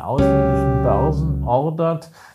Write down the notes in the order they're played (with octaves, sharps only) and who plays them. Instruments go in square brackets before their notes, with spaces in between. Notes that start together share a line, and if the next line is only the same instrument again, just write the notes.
[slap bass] C#2 F#3 [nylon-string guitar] C#4 [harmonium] G4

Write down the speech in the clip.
ausländischen Börsen ordert,